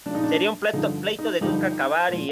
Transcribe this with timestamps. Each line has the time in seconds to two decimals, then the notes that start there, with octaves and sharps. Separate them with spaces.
0.06 F3 D4
0.10 A#2 D#4
0.24 D4
0.73 G2 D3 F3 D#4
1.19 D#4
1.41 G2 D3 F3 D#4 G4
2.08 A#2 F3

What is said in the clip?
sería un pleito, pleito de nunca acabar y